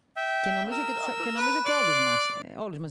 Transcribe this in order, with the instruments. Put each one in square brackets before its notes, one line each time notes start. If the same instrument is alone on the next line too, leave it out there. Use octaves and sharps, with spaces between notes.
[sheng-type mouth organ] E5 G5
A#4 E6
[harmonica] B4
[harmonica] D5 [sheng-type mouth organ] C6 D6 F#6